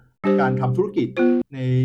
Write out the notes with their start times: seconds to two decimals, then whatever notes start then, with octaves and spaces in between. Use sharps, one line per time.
0.24 G3 D4 G4 C5
1.17 B3 F4 C5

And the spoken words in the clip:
การทำธุรกิจใน